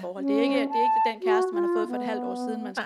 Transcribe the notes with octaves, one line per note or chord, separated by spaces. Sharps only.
C#4
A5
F#4
F4
B3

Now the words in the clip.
forhold. Det er, ikke, ja. det er ikke den kæreste, man har fået for et halvt år siden, man skal